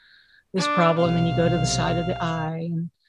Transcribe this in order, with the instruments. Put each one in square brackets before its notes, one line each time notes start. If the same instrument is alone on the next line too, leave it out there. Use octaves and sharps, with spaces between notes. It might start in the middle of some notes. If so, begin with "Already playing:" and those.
[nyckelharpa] D4
[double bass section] B1 C3 [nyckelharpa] F5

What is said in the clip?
this problem," and you go to the side of the eye, and